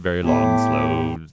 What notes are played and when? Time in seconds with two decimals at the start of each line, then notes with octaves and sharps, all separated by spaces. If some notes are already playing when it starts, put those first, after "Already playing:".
0.24 A2 B3 G4